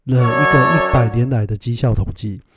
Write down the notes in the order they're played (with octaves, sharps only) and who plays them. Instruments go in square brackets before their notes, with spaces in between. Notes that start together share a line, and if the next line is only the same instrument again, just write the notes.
[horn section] F#2 D3 F#3 A4 C#5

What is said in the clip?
了一个一百年来的绩效统计。